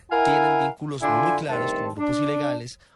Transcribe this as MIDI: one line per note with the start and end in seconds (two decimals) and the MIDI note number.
0.11 0.68 64
0.11 0.68 70
0.11 0.68 77
0.11 0.68 78
0.11 0.68 80
1.02 1.37 50
1.02 1.37 62
1.02 1.37 64
1.02 1.37 65
1.02 1.37 80
1.49 1.88 43
1.49 1.88 51
1.49 1.88 57
1.49 1.88 60
1.49 1.88 81
1.98 2.54 62